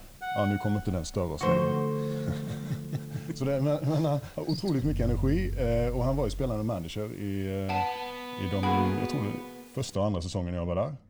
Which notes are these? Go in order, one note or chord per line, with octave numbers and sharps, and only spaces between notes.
F#5
D3 F3 A3 F#4 C5
F#1 D#2
B3 F#5 A5
A#3 F#4 G#4 F#5 B5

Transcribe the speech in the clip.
Ja, nu kommer inte den störa oss längre. så det, men, men han har otroligt mycket energi eh, och han var ju spelande manager i, eh, i de, jag tror det första och andra säsongen jag var där.